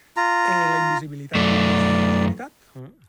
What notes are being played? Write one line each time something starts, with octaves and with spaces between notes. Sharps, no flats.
F4 A#5
F#2 A3 D5